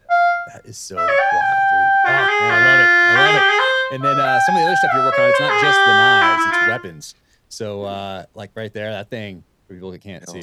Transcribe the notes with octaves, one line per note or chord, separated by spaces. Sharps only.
F5
E5
C#5
G5
G#5
G5
F4
G4
G#4
F4
G4
G#4
G4
G#4
C5
E5
G5
G#5
G5
E5
C#5
C5
G#4
G4
E4
E4
F4